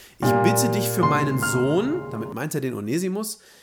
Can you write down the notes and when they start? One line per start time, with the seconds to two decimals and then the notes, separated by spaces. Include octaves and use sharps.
0.23 A#2 G3 A#3
1.02 D#2 C#3 G#3 C6
1.42 F6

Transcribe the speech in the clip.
ich bitte dich für meinen Sohn, damit meint er den Onesimus,